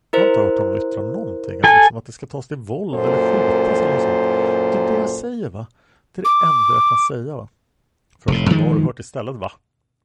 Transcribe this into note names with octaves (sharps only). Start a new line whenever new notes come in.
E4 A#4 C5
A4 G#5
F#2 A#2 A4 C5
D6
F1 A2
E2 D#3 F3 G#3